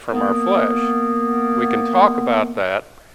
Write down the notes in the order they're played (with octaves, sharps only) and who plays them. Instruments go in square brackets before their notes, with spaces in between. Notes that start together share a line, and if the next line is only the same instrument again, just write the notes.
[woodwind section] A#3 B3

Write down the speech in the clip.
from our flesh. We can talk about that